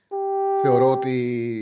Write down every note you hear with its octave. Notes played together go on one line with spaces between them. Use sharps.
G4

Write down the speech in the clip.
Θεωρώ ότι